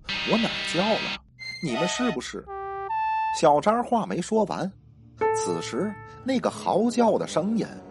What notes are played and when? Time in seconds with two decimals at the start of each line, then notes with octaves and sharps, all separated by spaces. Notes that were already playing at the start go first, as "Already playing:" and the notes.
0.09 G3 D#4
1.41 C7
1.70 D#5 E5 F#5 A5
2.49 G4
2.89 A5
5.21 A4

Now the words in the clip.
我哪儿叫了？”你们是不是？小张话没说完，此时那个嚎叫的声音